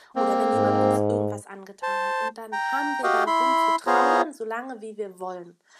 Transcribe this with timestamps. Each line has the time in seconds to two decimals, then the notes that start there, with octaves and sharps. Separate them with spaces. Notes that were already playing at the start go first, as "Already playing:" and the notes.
0.16 A#3 C4
0.55 G#2
1.83 C5 A5
2.52 G5 A#5
3.03 F#4 G4 D#5 F5 G5
3.27 E4 B5 C6
3.87 B3 F4 G#4 C5 C#5 A#5